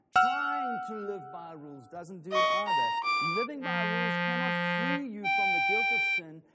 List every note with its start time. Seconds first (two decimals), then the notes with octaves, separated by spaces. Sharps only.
0.16 F#5 E6 F6
2.32 D#5 C#6
2.67 A#5
3.04 D6
3.62 F3
5.24 G5